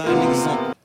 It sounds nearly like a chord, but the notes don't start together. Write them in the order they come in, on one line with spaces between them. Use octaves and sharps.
A#3 F4 B3 C3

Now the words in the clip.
a un exemple